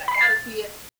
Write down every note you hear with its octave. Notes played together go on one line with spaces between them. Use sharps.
B5
C7
A6